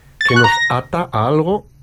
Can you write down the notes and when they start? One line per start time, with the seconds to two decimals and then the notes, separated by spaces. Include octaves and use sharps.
0.21 A6
0.29 C#6
0.36 F#6
0.44 A#5
0.52 A#6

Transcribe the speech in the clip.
que nos ata a algo